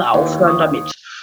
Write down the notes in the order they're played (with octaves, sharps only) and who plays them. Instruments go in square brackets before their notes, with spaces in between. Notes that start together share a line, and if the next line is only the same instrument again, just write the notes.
[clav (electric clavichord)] D#2 [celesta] E4 B4
[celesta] C#6 D#6